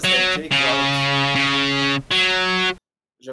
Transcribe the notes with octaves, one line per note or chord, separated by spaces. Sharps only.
F#3
C#3
C#3
F#3